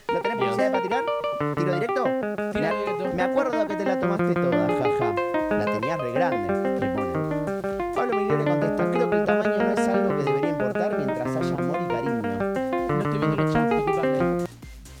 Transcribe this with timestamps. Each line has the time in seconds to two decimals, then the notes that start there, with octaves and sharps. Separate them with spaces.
0.09 A#4
0.25 A#4
0.41 G4
0.59 C4
0.74 A#4
0.91 A#4
1.08 D5
1.24 D5
1.41 D3
1.57 D3
1.73 F5
1.89 G4
2.05 C4
2.23 G#3
2.38 G#3
2.55 G#3
2.71 C5
2.87 G#4
3.05 C4
3.20 C4
3.37 D#4
3.53 D#4
3.70 D#4
3.86 C4
4.03 F3
4.19 F3
4.36 F3
4.52 D4
4.69 G#4
4.85 G#4
5.02 F4
5.17 C5
5.34 D#4
5.51 G#3
5.67 C5
5.83 C5
5.99 D#5
6.16 C4
6.32 F4
6.49 G3
6.65 C4
6.82 C4
6.98 G4
7.15 D#3
7.31 D4
7.47 G3
7.64 G3
7.80 F4
7.96 G4
8.12 G4
8.30 D3
8.46 D4
8.62 G#3
8.79 F3
8.95 G#4
9.12 G#3
9.29 G#3
9.45 G#3
9.60 A#3
9.77 A#3
9.94 G3
10.10 D3
10.27 G#4
10.43 D4
10.60 G#3
10.75 G#3
10.93 G3
11.08 D#4
11.25 C3
11.41 F3
11.58 F3
11.74 F4
11.90 A#4
12.06 A#3
12.24 A#3
12.40 G3
12.56 C4
12.73 F4
12.89 D3
13.05 D3
13.22 D#3
13.38 D#3
13.55 A#3
13.71 G#4
13.87 G4
14.03 C4
14.20 F3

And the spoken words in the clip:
¿No tenés publicidad para tirar? ¿Tiro directo? Tira me, directo. Me acuerdo que te la tomaste toda, jaja. La tenías re grande, le ponen. Pablo Migliore contesta, creo que el tamaño no es algo que debería importar mientras haya amor y cariño. No estoy viendo los chats, discúlpame.